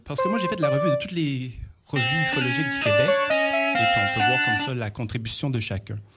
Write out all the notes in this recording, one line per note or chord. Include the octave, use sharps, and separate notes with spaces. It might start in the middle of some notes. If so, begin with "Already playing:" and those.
C5
D5
C4
D4
C#4
D#4
D4 D5
C#5
C#4 D#5
E5
C4 F5
D4 F#5
D4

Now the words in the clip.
Parce que moi, j'ai fait de la revue de toutes les revues ufologiques du Québec, et puis on peut voir comme ça la contribution de chacun.